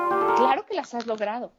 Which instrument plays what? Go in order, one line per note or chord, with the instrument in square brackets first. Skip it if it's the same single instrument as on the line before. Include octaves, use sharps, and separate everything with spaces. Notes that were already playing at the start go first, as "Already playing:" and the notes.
Already playing: [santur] G3 F4
A#3 G4
A4
A#4